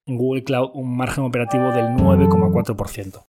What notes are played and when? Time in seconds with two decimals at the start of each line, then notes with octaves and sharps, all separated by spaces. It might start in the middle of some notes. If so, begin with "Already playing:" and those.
1.47 D5 G5
1.98 F#2 E3 A4